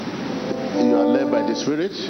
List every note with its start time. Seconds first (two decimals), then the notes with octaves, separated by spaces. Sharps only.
0.23 E2 B2 A3 C4
0.72 B3 D4
1.19 A2 E3 B3 D4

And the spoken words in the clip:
you are led by the Spirit